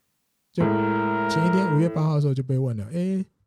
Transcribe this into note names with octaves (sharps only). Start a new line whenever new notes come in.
A2 G#3 A#4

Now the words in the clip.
就前一天五月八号的时候就被问了，哎，